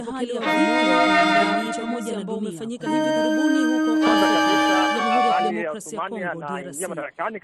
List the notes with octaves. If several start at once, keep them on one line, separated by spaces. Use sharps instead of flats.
D#4 F5
D#4 G6
D5 G#5 G6
D5 F#5 C#6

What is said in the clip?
hali ya Komoro na jamii pamoja na ambao umefanyika hivi karibuni huko Afrika, Jamhuri ya Kidemokrasia ya Kongo anaingia DRC.